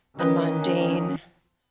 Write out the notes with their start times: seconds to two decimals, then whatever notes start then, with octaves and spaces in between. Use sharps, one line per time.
0.19 D#3 A#3 C#4 B4 D#5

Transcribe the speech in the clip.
the mundane,